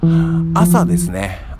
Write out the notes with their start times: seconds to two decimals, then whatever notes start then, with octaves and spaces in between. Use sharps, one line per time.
0.03 E3
0.60 F3